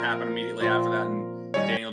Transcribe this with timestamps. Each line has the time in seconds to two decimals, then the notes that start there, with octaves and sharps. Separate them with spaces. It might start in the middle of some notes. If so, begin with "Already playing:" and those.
Already playing: A#2 F3 C4 A#4
0.61 A#2 F3 C4
1.54 D#3 G3 C#4 C#5